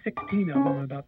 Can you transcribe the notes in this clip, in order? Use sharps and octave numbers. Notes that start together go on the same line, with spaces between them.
D6
C#7
C#4
C5